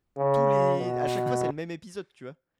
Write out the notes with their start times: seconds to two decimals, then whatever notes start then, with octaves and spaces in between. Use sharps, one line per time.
0.18 C#3
0.80 B2